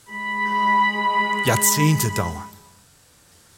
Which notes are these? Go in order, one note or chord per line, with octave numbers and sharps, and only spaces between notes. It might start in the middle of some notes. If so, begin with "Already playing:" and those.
G#3 B5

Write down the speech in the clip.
Jahrzehnte dauern.